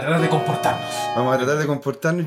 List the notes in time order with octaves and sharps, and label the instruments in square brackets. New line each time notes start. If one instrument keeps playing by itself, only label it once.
[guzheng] A#2 D3 G#3 [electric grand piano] F#4 [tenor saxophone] D#5
[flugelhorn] G#5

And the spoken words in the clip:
tratar de comportarnos. Vamos a tratar de comportarnos.